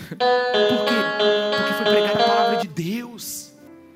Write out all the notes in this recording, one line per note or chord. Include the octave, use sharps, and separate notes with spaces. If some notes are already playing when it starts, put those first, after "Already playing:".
B3
G#3
C#4
G#3
C#4
G#3
A#3